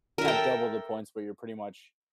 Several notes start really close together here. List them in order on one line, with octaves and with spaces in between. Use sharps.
A#4 E5 A4 G5